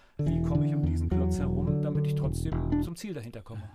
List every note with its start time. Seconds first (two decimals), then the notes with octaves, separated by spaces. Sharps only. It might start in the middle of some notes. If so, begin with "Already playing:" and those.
0.19 D3
0.26 E1 E3
0.55 D3
0.83 E2
1.11 E2 F#3
1.39 E1
1.67 D3
1.95 D3
2.24 E1
2.52 E1
2.72 D4